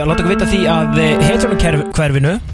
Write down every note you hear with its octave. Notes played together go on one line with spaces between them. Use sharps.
A3 A#3 A4
G3